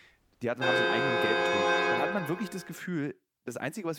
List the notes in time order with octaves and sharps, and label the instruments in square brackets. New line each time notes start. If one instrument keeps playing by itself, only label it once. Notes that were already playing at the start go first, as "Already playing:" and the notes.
[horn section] F#2 F3 G#4 C5 F#5 G#5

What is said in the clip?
die haben so einen eigenen Gelbton, dann hat man wirklich das Gefühl, das Einzige, was